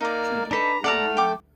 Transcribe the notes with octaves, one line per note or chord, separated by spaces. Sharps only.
A#3 D#4 A#4 D5
D4 D#4 A4 B4 A#5
A3 D5 F#5 A5 A#5 F6
G5 D6